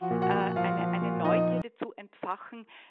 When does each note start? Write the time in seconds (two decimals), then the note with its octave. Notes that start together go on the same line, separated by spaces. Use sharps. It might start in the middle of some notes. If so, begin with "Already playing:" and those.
Already playing: F3 F#4 F#5
0.10 A#2
0.22 F#4 F#5
0.33 A#2
0.56 F3 F4 F5
0.79 F3
1.01 A#2
1.24 F3 D#4 D#5